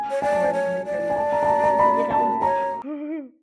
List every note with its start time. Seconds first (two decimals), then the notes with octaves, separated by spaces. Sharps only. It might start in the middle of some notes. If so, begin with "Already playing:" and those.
Already playing: G#5
0.11 C#5
0.22 D5 G#5
0.33 A5
0.44 G#5
0.53 C#5
0.86 D5
1.10 G#5
1.16 A5
1.32 A#5
1.43 A5
1.48 A#5
1.64 A#5
1.79 B5
2.11 A5
2.42 C#5 A#5